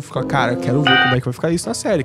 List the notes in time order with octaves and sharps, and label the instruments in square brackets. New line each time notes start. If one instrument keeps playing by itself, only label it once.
[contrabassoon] G#1 [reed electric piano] C4 B4
[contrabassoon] F3
[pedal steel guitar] F#5 G5 [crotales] D#6 G6 A#6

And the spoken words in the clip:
fico, cara, quero ver como é que vai ficar isso na série.